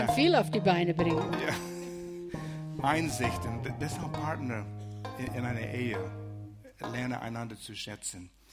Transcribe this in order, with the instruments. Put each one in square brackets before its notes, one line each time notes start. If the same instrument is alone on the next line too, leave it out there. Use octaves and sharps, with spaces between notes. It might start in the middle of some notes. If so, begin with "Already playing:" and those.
[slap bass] D#3 [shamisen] F5
[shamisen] D#5
[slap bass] A#2 [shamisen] C5
[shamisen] A#4
[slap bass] D#3 [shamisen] F4
[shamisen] G#4
[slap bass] F3 [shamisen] D#4
[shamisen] C4
[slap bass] D#3
C3
A#2
G#2
[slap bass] F2 [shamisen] F4
[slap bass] F2
A#2
C3
A#2
G#2
C3
D#3
[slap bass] G#2 [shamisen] D#4
[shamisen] C4
[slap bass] G#2
G#2
[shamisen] A#3
G#3